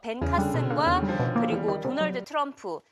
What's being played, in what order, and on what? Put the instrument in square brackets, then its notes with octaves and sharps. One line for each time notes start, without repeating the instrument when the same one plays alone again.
[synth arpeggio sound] E2 [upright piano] C#3
[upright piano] D3 [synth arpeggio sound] G3
[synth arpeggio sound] B2 [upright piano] D3
[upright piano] D3 [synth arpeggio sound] A#3
[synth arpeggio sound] E2 [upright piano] D#3
[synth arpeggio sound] G3
[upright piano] F3
[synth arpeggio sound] B2
A#3
[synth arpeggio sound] E2 [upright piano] G3
[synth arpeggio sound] D#3
C3
F#3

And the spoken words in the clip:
벤 카슨과 그리고 도널드 트럼프